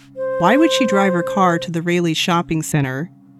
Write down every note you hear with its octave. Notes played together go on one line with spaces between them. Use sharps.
C5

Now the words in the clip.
why would she drive her car to the Raley shopping center,